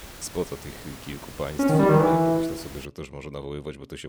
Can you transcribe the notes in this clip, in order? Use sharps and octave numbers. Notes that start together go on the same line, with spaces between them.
C#4
D#3
G3
D#3
E3